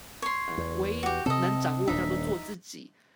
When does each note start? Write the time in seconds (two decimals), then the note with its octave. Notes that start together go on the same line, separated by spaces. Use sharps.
0.22 C#5 C6
0.58 E2
1.03 F#4 G4
1.26 C3 C4 A4 D#5
1.88 D#1 D4 D#4 E5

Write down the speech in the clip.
呃唯一能掌握叫做做自己